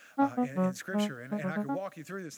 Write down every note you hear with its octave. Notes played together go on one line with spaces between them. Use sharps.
C#4
B3
F#3
G#3
G#3
F#3
G#3
C#4